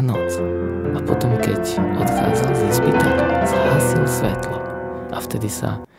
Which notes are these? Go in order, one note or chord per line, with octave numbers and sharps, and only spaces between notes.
F2 C5
F2
G3
D3
A1 C5
A3
E5
F3
G2
C2 F5
G5
A3
A4
F3 G4
A4
C3 B4
A4
E2 B4
C5
E2 D5
F5
G3 E5
C5
B2 B4